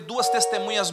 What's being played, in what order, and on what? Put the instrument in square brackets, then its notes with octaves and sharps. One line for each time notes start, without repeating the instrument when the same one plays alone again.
[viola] A#4 C#5 [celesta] F#5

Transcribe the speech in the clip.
duas testemunhas